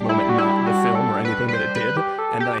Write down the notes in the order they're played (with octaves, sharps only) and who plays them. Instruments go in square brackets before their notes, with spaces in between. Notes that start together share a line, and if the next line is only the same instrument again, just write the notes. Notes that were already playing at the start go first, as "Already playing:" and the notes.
Already playing: [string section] G3 D4 G4
[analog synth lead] E4
F#4
E4
F#4
A4
B4
B4
C5
B4
G4
A4
G4